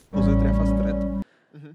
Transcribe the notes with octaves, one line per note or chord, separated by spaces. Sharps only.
A1 G3 C#4